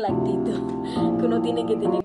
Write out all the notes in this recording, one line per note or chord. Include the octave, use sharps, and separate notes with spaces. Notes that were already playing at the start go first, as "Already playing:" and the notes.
D2 C3 F3 E4
A#1 A2 F3
F#3 F4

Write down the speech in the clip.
la actitud que uno tiene que tener